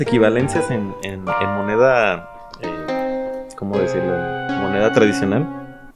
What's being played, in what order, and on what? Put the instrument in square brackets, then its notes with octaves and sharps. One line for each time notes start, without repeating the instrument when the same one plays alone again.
[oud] A#3
G2
B4
[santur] D5 F5 A#5 C6
[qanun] D#4
C4
[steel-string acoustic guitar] C3 B3 C4 [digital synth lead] G#4
[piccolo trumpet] F#5
[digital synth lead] C#4